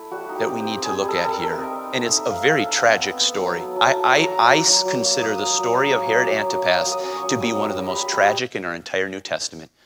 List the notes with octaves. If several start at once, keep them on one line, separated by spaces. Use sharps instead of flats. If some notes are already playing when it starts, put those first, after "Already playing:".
Already playing: A3 E4
G3 F#4
D#4
G4
C4
G4
C4
G3 G#4
G3
A4
G3 A4
A#4
G3
C4 D#5 E5
D#4
A3
E5
D#4
D#4 F5
A3 F5
E5
A3
F#5
C4
B3
B3
F#3
B3
F#3 A5
E4
A5
F#3
A#5
F#3
F#3 D6
F#3
F#3
A#3
A#3 D#6
F#3
F#3
F#3
C#4 D#6
F#3
D6
F#3
F#3
F#3 D#6
F#3
D#6
C#4
C#6
F#3
G3 D#6
G3
A#5
G3 A#5
B5
G3
G3 A#5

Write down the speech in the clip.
that we need to look at here, and it's a very tragic story. I, I, I consider the story of Herod Antipas to be one of the most tragic in our entire New Testament.